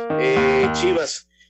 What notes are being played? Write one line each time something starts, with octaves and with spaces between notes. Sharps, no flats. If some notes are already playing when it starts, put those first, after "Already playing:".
Already playing: A#3
D#3
D#2
D#2